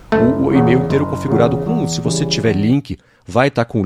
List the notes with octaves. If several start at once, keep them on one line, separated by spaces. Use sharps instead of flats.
F#1 A3
E2 C#3
F#1
E2 C#3
E2
C#3 E3 G3
E2